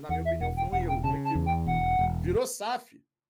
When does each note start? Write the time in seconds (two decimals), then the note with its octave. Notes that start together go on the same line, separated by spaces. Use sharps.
0.09 E2 F#5
0.25 E5
0.40 E1 F#5
0.57 G5
0.72 E1 F#5
0.88 G5
1.03 C#3 A5
1.25 A5
1.35 E2
1.46 G5
1.66 E1 F#5
1.99 E1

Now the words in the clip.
Na minha opinião, foi um erro, um equívoco. Virou SAF,